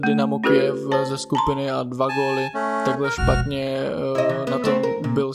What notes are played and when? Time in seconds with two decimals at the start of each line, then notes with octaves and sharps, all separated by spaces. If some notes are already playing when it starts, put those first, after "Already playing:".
0.03 A3
0.44 C#4 F4 G4 A4 B4
0.92 C5 C#5 A5
1.35 A5 A#5 C6
2.09 G#5 A5
2.54 A3 C#4
3.04 A#4
3.18 E1 A#1 F#4 F6
4.15 E4 D#5
4.29 E3
4.47 B3
4.64 A3 B3 C4
4.83 A#4
5.04 A#2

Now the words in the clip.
Dynamo Kiev ze skupiny a dva góly. Takhle špatně uh, na tom byl